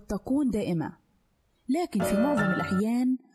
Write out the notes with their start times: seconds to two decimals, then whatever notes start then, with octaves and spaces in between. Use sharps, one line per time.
2.00 B1 A3 D5 D#5
2.37 D#3 E6 F6 A6
2.59 F#2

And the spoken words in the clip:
تكون دائمة لكن في معظم الأحيان